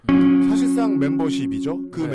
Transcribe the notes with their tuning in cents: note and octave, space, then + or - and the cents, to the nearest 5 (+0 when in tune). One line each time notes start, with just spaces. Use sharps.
F#3 -45 C#4 -15